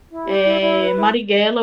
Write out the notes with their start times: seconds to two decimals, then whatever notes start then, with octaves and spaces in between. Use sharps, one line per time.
0.09 E4
0.26 G4
0.43 E4
0.61 E4
0.79 B4
0.96 E4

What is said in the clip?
é, Marighella.